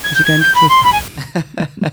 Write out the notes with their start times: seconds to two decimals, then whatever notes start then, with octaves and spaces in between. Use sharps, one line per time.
0.03 G#6
0.14 G6
0.25 G#6
0.40 G6
0.55 B5
0.69 C6
0.84 B5
0.92 G#5